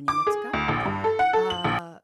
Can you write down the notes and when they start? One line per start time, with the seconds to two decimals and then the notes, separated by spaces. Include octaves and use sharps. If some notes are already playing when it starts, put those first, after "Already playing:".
0.08 D6
0.27 G#4
0.54 D2
0.68 A#1
0.86 G2
1.04 A4
1.19 F#5
1.33 A4
1.50 F#7
1.64 A#1